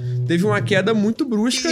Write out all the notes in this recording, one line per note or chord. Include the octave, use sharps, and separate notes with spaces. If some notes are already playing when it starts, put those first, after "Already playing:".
Already playing: B2
A#2
A2
C3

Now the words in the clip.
teve uma queda muito brusca.